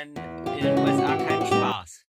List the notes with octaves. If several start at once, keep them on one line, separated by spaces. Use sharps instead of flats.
E2
F4 G4
C#3 E3 G#3 C#4
F#4
G4
F#4
E3 G4
F#4
G4
F#4
G3 B3 D#4 G4